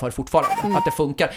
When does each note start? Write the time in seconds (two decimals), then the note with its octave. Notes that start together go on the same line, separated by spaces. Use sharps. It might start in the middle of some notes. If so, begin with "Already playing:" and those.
0.43 D6
0.49 G5
0.56 A#5
0.63 G#5
0.70 A#5